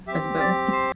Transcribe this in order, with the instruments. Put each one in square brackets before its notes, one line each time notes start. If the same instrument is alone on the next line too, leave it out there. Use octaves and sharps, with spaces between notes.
[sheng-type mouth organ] C4 G4 E5
D5
C5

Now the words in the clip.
Also bei uns